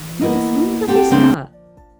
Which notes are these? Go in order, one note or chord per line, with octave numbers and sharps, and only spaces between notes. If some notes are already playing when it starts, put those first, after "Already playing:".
A#3 B3 E4 D#5
C4 F#4 G4 A4 G5
C#3 A3 C4 D4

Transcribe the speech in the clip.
まだそんだけしか